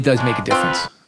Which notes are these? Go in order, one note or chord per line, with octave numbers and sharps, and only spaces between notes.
C#3 G#3 D4
F2 C4 F4 B4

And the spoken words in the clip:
does make a difference.